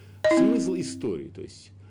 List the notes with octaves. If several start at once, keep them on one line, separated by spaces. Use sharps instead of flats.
D#5
E4
C4